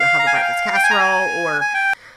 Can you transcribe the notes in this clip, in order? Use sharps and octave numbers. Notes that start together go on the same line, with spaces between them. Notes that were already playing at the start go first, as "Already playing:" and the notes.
Already playing: F5
A#5
G#5
G5
F5
G5
G#5
A#5
G#5
G#5
G5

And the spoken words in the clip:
i'll have a breakfast casserole or